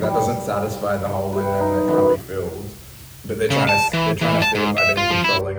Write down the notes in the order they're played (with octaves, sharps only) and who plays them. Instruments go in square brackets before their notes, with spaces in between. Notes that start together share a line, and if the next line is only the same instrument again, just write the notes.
[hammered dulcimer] G3
B4 E5 G5
D#4
F#2 E3 B4 F#5
[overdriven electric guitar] C#3
A5
E3
E3
A5
G#2
E5
F4
F3
E4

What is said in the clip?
that doesn't satisfy the hole in them that can't be filled. But they're trying to they're trying to fill it by being controlling